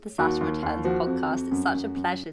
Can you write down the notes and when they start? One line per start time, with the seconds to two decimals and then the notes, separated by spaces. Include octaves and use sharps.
0.18 D#2 F#4
0.41 D#2
0.63 D#2
0.84 F3 F#4
1.06 F2
1.30 F2
1.51 F#2
1.74 F#2
1.96 F#2